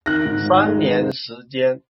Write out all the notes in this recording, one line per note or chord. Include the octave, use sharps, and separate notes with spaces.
D#3 F#6 A#6
G#2
G#1
G#3
D#3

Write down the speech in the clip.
三年时间。